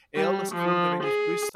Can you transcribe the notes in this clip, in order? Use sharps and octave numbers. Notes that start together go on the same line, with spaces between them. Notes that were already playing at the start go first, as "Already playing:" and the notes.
G3
F3
G#4